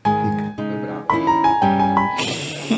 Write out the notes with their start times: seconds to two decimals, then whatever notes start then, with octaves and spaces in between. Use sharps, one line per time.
0.05 G#2 D#3 G#3 G#5
0.58 C#3 G#3 D#4
1.10 D#3 A#3 C#4 E4 B5
1.27 A#5
1.44 G#5
1.62 G2 G3 C#4 E4 G4 G5
1.79 G#5
1.97 B5